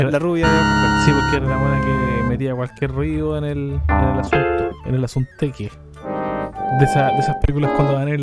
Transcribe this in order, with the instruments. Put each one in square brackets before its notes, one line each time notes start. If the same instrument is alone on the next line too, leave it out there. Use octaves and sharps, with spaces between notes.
[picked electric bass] C#2 G#2 [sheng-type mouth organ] A#5 F6 F#6
[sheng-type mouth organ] C5
[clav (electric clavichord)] G2 C3 D4
[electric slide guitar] F4 A4 F5 [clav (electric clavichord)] G#4 C5
[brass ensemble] G#2 D#3 G3 C4 D4 D#4
F#1 C2 G#3 G5
A#3 C#4 D4 E4 F4 G#4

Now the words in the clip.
Era- la rubia de ojos verdes. Sí, porque era la buena que metía cualquier ruido en el, en el asunto, en el asunteque. De, esa, de esas películas cuando dan en